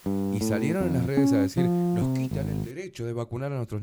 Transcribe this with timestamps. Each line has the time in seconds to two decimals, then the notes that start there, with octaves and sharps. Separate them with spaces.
0.06 G2
0.41 A2
0.80 F2
1.17 C#4
1.57 F3
2.01 C3
2.31 G#1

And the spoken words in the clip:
Y salieron en las redes a decir, nos quitan el derecho de vacunar a nuestros